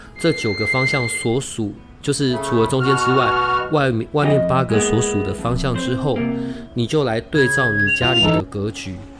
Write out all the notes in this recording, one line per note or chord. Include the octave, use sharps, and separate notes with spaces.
C7
C#3 A3
B2 F#4 F6
F2 G4 D#5
G#3 A#3 B3
F2
C4 C5
C3 A#3
C#3 G#6
F7
F4
E3 D#4 A4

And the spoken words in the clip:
这九个方向所属，就是除了中间之外，外面外面八个所属的方向之后，你就来对照你家里的格局，